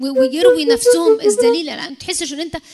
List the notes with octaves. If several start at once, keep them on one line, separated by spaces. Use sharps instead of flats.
C5
B4
A#4
B4
A4
G#4
B4
A#4